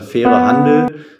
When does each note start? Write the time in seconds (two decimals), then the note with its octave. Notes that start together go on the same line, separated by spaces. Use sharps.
0.25 B3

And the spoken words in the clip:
faire Handel.